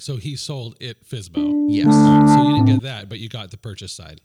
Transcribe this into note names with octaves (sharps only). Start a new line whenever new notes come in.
D4
D3 A3 D4
A2 C4